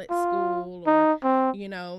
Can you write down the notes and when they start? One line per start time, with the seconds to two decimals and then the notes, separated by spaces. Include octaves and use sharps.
0.10 F4
0.86 D#4
1.23 C4